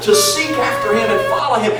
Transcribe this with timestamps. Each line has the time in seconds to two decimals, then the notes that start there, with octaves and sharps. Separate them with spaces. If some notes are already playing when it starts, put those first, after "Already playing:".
0.12 D5
0.45 C#5